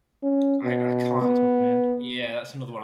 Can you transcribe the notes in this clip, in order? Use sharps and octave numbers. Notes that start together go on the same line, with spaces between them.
C#4
B2
B3